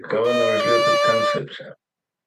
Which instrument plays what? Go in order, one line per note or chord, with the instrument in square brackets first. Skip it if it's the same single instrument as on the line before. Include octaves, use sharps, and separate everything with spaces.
[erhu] D#5
D5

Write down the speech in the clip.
Какова, на ваш взгляд, эта концепция?